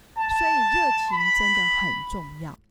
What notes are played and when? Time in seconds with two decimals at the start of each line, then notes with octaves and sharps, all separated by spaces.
0.19 A5
1.10 B5